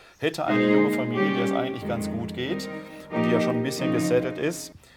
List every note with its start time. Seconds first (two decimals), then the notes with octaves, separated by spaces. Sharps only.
0.47 A#2 G#3 D#4 G#4 C5
1.14 G3 C#4 G4
1.80 F2 D#3 G#3
2.45 D#3 G3 C4 D#4 A#4
3.11 F3 A#3 D#4 G4 A#4
3.77 C#3 F3 C4 D#4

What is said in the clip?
hätte eine junge Familie, der es eigentlich ganz gut geht und die ja schon ein bisschen gesettelt ist,